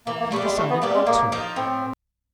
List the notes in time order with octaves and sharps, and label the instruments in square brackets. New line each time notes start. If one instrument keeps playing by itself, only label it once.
[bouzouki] E3 [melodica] A#3
[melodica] A#3
[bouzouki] G3 B3 D4 [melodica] A3
[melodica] G#3
[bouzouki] E3 [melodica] A3
[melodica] B3
[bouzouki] G3 B3 D4 [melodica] A#3
[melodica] G#3
[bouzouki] A2 [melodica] A#3
[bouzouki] F3 A#3 D#4
[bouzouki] A2 [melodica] C4